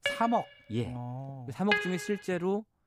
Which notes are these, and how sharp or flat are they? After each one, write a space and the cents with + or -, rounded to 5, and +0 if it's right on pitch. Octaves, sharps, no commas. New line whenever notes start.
C#5 +35
G#4 -5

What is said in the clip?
3억. 예. 오. 어. 3억 중에 실제로